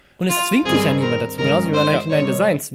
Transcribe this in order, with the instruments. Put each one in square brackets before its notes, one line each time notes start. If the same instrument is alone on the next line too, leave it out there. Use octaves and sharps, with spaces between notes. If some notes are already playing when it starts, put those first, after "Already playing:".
[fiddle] F4
[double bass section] G2 D#3 G3 C4 [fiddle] G#4
[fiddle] A#4
[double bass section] G2 D#3 G#3 C#4 [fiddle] A#4
[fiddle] C5
[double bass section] C3 D#3 G3 C4 [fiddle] C#5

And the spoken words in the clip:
Und es zwingt dich ja niemand dazu, genauso wie bei 99 ja. Designs.